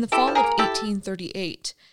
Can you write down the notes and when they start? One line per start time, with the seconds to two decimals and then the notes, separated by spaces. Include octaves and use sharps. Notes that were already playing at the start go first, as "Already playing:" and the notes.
0.12 E4 G4 A4
0.27 F3
0.35 G#4 A#4
0.43 A#3
0.59 E4 G4 A4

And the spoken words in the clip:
the fall of 1838.